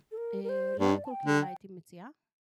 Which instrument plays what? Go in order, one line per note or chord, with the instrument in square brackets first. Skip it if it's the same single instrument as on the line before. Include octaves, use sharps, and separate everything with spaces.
[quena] A4
A#4
A#4
C5
[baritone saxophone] G2 [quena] D5
[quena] A5
G5
[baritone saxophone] D3
[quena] G5